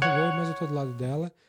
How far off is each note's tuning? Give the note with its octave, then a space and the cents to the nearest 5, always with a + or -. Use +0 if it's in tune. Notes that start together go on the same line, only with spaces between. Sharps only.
C#5 +0 F#5 +0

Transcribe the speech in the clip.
robô, mas eu tô do lado dela,